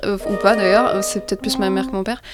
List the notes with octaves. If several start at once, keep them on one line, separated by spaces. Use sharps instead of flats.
B3 G#4 A#4 D5 D#5
C4